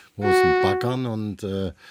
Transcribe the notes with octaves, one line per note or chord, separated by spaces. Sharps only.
F#4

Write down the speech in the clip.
großen Baggern und äh,